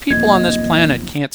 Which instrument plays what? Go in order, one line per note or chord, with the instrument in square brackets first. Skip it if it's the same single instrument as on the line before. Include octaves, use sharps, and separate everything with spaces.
[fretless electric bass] D#1 B1 F2 [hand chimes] A#3 [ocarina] D#5 [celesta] G#6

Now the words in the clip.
people on this planet can't